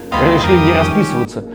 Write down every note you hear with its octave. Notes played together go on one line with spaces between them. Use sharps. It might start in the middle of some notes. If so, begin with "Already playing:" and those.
D2 B3 C4 D#5 F5 B5
F2 G3 G4 A#4 D#6
D#3 C#4